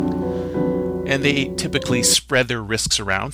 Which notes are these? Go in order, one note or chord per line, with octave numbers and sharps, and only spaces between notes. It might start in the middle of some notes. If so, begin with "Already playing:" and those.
Already playing: F2 D3 F#3
B4
F2 D3 F#3 B4
F2 D3 F#3
C5
F2 D3 F#3 B4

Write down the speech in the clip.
And they typically spread their risks around.